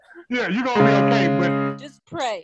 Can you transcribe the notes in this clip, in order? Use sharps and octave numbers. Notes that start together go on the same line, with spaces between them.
C#3 G#3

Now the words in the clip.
Yeah, you're gonna be okay, but Just pray.